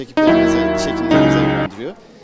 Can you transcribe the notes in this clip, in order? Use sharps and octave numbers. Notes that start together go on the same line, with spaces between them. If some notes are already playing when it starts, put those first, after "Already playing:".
D#4
D#2 D#3 F#3 E4
C#2 C#3 F#3 D#4